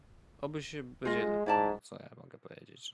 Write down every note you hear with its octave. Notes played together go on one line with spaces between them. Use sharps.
G#3 F4 D#5
G#2 E4 D5 A5